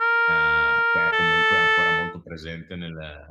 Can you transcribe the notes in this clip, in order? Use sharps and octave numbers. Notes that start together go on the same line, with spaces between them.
A#4
A4